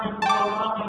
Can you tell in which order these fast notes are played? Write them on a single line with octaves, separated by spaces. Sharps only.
A5 G5 D6